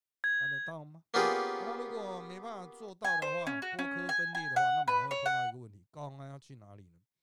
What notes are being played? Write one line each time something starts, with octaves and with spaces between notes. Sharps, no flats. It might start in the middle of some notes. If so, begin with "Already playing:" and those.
G#6
A#3 B3 C#4 F4 G4 G#4
G#5
C5
C#4
F#4
C#4
G#5
G#5
F#5
B4
C#5
F#5